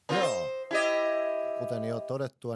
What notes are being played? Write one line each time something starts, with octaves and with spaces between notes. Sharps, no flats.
A#3 C4 F4
C5
E4 G4 D#5